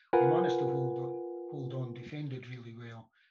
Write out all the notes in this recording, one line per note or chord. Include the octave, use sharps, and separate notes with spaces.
F4 A#4 B4 F#5 G#5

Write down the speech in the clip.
we managed to hold on, hold on, defended really well.